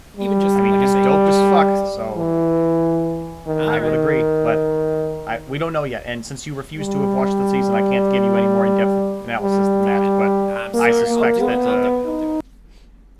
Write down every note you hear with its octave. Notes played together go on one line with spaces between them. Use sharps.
G3
E3
D#3
D#3
G3
G3
A#3
A#3
B3
D#4